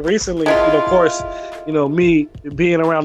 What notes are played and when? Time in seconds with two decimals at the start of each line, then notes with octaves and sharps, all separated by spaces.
0.46 G#3 E4 F4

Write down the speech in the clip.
recently. You know, of course, you know me being around